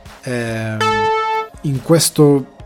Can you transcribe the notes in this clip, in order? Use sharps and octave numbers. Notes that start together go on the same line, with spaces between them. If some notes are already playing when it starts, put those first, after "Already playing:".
A4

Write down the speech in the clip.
ehm, in, questo,